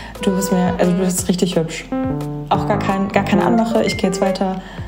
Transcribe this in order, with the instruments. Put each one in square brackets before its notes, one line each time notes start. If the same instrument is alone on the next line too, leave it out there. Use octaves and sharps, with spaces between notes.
[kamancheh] B4
G#3
[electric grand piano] C4
D3
D3
G#1
C#6
G1
F3
F5
D5
C7
G4
C#5